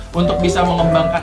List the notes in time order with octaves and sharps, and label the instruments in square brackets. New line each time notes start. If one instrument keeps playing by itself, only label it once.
[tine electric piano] E2 [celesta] D5 F#5
[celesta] G4 C#5
[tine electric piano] A4 [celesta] C#5 F#5 A5
[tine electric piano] F2 C#3 F3 [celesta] C5 [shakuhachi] E5
[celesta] D6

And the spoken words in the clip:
untuk bisa mengembangkan